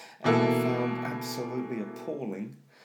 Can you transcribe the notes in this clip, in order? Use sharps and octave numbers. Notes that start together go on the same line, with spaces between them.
B2 E3 A#3 A4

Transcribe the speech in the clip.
and I found absolutely appalling.